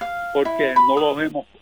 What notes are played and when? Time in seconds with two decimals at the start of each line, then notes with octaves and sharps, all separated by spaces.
0.01 F5
0.45 E4
0.76 B5
0.97 D#6